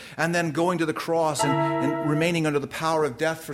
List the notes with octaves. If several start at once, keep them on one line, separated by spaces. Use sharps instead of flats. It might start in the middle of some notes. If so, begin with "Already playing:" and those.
D3 E4 A#4 E5 A5 A#5